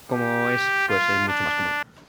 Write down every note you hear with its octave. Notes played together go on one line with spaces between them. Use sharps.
G4
F4
D4